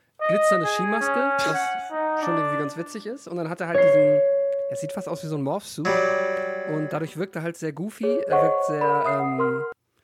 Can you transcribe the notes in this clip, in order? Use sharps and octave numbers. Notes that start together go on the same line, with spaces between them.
D#5
G#4
C#4
F#5
D#4
D4
C#5 C7
F#3 G3
G#4 C#5
C5 C#5 D#5 F#5 C#6
A#4 B5
E5 D#6 C7
F#5
A#4 C6 F6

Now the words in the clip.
glitzernde Skimaske, was schon irgendwie ganz witzig ist. Und dann hat er halt diesen, ja, sieht fast aus wie so ein Morph-Suit. Und dadurch wirkt er halt sehr goofy. Er wirkt sehr, ähm,